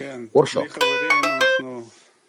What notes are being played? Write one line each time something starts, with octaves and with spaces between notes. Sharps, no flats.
B4
C#6
E5
C5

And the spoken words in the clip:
Workshop.